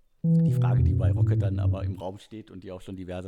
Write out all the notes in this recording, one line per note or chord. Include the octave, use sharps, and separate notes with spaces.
E3
B2
E2
F#2
G2
A2
G2
F#2